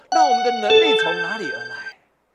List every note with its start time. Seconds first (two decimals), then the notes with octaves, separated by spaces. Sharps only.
0.12 F#5
0.70 A4
0.99 G6